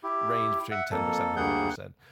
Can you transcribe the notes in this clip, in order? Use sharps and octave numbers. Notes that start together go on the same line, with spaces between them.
E4 G4
E5 F#5
F2 A#3 A4
D2 G3 A#3 G#4 F#5 G6